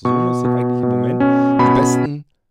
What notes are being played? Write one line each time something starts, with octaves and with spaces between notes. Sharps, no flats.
B2 C#6
B2
B2
C#4
B2 B5